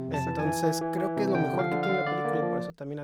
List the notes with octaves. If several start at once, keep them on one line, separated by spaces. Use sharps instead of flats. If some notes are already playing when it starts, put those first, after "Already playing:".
Already playing: C3
F2
A5
E3
G#5
E3
E3
E3
E3
C3
D3 G5
F3
F5
D3
F5
D3
D3 D5
A#3
F3